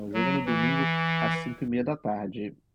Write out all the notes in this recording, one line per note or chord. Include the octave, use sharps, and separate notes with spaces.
F#3
E3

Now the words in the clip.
O jogo é no domingo às 5 e meia da tarde.